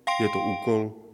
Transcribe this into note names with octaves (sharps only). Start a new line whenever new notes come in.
F5 G5 C6 D7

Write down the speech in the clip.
je to úkol